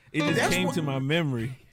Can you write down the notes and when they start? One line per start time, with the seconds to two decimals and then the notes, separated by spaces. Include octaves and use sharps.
0.20 D4
0.27 A#2 G3 B3 C#4
0.80 E3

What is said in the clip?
It just came what- to my memory.